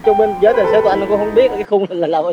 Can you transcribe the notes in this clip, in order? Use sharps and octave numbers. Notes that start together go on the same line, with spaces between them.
G5
C5
B4
A4
B4
E4
D#4
B4
F#5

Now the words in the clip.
chung bên giới tài xế tụi anh cũng không biết cái khung là, là bao